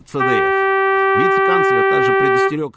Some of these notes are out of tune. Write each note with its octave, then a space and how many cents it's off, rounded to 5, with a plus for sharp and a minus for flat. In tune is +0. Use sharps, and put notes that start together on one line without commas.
G4 -20